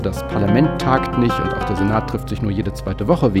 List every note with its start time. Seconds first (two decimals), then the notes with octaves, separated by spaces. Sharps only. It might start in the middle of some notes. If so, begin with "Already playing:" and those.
0.16 C#4
0.32 F3
0.48 F3
0.64 C#4
0.81 F3
0.97 C4
1.13 C4
1.29 C4
1.45 G4
1.61 B3
1.77 D4
1.93 B3